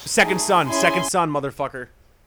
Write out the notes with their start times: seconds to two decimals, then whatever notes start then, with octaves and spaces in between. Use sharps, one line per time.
0.20 A3 D#4 G#4
0.68 C#4 E4 G#4 G#5 C6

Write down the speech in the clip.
Second Son, Second Son, motherfucker.